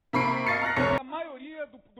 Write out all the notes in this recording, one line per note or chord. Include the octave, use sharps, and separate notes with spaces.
C3 A#3 B5 C#6 C7 D7
D#5 F5 C#6 A6 C7 C#7
A#5 F6 F#6 A#6
F1 C3 C5 C#5 A#5 C#7